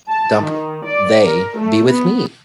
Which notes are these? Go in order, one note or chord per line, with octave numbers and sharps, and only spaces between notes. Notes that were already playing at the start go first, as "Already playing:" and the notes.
A5
D#3
D5
A#4
A3
B3